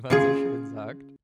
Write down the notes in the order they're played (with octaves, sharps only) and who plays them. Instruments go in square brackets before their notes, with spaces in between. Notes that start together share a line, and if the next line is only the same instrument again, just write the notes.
[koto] C#3 F4 G#4